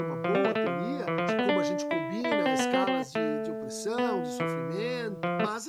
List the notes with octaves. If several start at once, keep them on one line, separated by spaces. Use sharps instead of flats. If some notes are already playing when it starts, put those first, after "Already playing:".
Already playing: E3
F3
G3
A3
A3
F3
E3
F3
A3
B3
D4
E4
E4
D4
C4
B3
C4
C4
A3
B3
E3
F3
A3